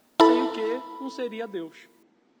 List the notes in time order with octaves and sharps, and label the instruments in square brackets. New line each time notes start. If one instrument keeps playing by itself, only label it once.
[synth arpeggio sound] E4 A4 [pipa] B5